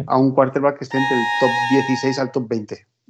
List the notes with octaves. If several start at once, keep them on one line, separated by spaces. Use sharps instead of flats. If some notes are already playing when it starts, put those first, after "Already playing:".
G#5 A#5